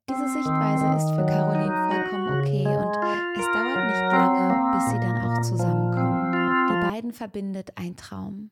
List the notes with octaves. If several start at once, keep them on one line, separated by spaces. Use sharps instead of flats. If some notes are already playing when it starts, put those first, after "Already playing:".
C4
D#3
D#3
F#3
D#4
F#4
C#3
G#3
F4
A#4
F#3
C4
A#3
A#2
A#2
F3
C4
F4
F3